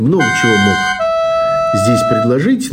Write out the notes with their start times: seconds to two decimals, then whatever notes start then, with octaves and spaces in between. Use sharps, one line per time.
0.20 F#5 C6 G6
1.00 E5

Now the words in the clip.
Много чего мог здесь предложить,